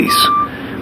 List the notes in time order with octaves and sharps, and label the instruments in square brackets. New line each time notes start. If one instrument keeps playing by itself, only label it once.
[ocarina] D6